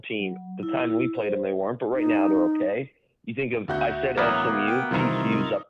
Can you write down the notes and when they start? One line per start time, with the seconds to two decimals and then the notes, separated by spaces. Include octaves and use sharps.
0.20 F#3
0.63 E4
1.15 C5
1.94 D#4
3.68 D2 F#4 G6
4.18 A2 E3 F#3 A#3 B3
4.67 G5
4.91 C2 D#3 E3 C4 E4 F4 A#4 A#5
5.32 D#4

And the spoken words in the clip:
team. The time we played them, they weren't, but right now they're okay. You think of I said SMU, TCU's up